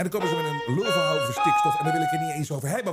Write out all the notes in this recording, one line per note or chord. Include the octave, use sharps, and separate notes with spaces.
A#4
C#5 F6
G#5 D#6
F#5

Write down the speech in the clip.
En dan komen ze met een lulverhaal over stikstof. En daar wil ik er niet eens over hebben.